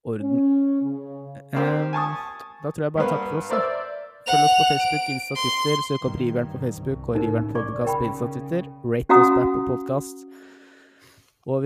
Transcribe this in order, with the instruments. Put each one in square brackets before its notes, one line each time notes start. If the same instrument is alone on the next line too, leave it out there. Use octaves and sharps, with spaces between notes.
[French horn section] C#4
C#3
[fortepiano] A#3 C4 G4
G#5 A5 C#6 D#6
G2 A#3 B3
A#4 C5 D5 E5 E6
[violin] F#5 F7
D7
C6
[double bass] G2 D#3
C2
[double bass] A2 C#3 [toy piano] D#4 A#4
[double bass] B1 G#2 [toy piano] D5 C#6 D6
[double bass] C#3 [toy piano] A#4 G5 B5
[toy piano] C#4 F#4 F5 F#5 A#5 D#6